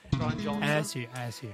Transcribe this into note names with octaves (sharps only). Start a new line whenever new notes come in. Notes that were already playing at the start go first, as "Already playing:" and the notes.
C3
A#2
A3
G#3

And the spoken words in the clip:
Rowan Johnson. Eh sì, eh sì.